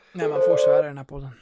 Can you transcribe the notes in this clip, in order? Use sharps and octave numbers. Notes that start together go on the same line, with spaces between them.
A4
C5
D5
C5